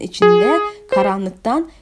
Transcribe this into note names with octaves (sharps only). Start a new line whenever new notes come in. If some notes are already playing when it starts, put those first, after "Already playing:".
G#4
C5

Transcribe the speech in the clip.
içinde karanlıktan